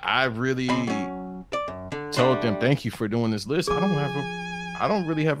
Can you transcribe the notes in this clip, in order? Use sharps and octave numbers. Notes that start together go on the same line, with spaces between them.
C#2 C4 B5 C6
F#3 C#4
D5
F#2
D3
G3 A3 D4 F#5 A5 C6
D3 F3 G#4 G#5 D6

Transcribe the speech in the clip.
I really told them thank you for doing this list. I don't have a I don't really have